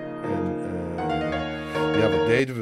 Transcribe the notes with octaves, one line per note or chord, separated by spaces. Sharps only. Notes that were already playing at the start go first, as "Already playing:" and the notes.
Already playing: C#3 F3 A#3 D#4 D#5
C#3 F3 A#3 D#4
D#2 D#3 A#3 F#5
F5
D#5
C#5 F5
D#2 D#3 A#3 A#4 C#5
A#4 C#5
A#4 C#5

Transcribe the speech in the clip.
En eh, ja, wat deden we?